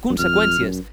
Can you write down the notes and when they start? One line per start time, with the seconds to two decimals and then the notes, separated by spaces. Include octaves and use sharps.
0.10 F#2
0.19 F2 F6
0.60 F#2